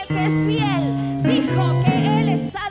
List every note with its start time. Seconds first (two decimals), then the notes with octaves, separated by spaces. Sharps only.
0.10 D#3
0.58 C#3
1.25 C4 C#4 D#4
1.48 C3 F4 B4
1.87 D#3 A#3 C#4 A4 C5